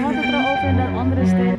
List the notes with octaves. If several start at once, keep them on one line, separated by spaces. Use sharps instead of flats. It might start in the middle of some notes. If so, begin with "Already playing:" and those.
G5
F#2
F#3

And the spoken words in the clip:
hadden het er al over inderdaad. Andere steden